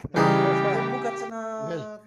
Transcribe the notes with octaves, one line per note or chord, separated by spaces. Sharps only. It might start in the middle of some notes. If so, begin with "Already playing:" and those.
C#3 E3 G3 D#4 G4 G#4 C5